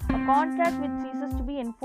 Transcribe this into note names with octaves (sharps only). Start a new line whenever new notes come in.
C4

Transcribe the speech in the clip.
contract with ceases to be